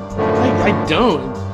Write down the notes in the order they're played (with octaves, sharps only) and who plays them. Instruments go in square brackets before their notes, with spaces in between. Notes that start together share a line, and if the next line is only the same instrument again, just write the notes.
[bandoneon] F#2 A2 D3 F3 A3